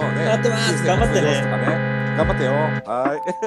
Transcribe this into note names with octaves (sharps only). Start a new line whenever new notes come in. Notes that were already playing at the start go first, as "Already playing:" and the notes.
C3 G#3 B4